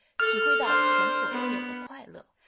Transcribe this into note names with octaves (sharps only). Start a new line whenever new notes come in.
A4 F6
D4 C5
B3